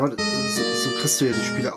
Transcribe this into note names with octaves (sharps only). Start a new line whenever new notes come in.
G#3 A4 D#5
A#3 E4 F#4 D5
B2 G#3 A#4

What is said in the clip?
aber so, so kriegst du ja die Spiele